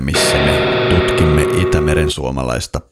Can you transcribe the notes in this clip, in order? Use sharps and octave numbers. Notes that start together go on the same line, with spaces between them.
F#4 G4 A#4 C5 D#5 E5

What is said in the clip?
missä me tutkimme Itämeren suomalaista